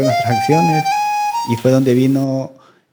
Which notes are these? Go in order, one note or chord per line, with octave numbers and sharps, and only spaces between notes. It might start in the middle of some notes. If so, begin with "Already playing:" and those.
D#5
F5
F5
G5
G#5
G5
G5
G#5
A#5